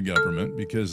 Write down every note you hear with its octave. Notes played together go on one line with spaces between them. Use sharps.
A4 F6